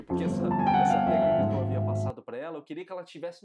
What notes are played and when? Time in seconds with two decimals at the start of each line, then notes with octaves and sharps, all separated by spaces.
0.10 F2
0.26 G1
0.42 F3
0.51 A5
0.58 G1 G#5
0.67 G5
0.74 G1 F#5
0.90 G1 F5
1.06 F2 E5
1.22 G1 E5
1.38 G#2
1.55 G#1
1.71 G#2